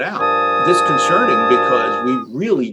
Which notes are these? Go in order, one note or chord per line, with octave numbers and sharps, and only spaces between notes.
G2 F3 A#4 G#5 A5 D#6